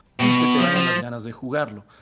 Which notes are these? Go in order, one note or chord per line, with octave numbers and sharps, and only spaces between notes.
B2
F3
F3